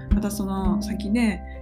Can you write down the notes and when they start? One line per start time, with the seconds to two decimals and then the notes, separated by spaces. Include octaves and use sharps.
0.11 G#3
0.65 G#3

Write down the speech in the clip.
またその先で